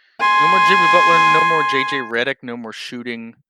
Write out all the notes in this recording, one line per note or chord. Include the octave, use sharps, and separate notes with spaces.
G#5 C6